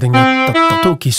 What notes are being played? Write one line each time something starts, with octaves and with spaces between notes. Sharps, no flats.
C4
E4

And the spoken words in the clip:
denk dat dat, dat ook is